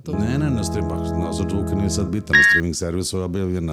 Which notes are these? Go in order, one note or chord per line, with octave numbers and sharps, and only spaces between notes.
E2 E3 G#3
A#5 C#6 F6 G#6 A#6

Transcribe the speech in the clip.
To. Ne, ne, na stream, na nosač zvuka nije sad bitan, na streaming servisu je objavljena,